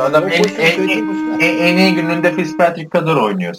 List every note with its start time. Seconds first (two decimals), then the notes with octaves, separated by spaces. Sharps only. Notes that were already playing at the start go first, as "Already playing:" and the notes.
Already playing: D4
0.74 D#4